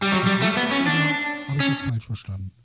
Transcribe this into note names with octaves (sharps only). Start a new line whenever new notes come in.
G3
F#3
G3
A3
B3
C#4
D4
C#4